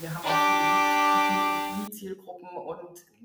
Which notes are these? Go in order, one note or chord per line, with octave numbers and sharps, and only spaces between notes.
D4 G4